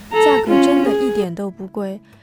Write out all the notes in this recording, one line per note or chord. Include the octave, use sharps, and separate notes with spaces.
A4 A#5
C#4 F4
G#4